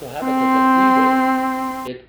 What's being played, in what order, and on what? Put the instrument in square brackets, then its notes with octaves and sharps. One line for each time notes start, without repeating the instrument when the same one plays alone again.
[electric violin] C4 C6